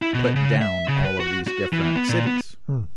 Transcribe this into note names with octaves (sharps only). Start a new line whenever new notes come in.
E4
B2
C#3
E5
C#3
B4
F#4
F#4
E3
B3
A#2
B3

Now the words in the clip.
put down all of these different cities hmm.